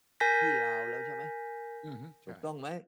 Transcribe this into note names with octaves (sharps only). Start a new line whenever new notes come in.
A#4 G#5 G6 A#6 B6